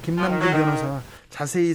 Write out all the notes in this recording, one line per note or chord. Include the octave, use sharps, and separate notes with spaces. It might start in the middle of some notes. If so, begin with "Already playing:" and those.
F3
D#3
F#3
D#3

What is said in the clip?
김남근 변호사 자세히